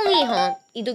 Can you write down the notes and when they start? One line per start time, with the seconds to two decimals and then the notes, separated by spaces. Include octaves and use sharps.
0.06 F5
0.14 A#5
0.22 F#5
0.29 F5
0.37 G5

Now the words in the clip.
un hijo y tú